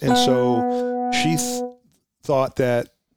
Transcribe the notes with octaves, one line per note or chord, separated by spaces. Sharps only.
B3 B4 F#5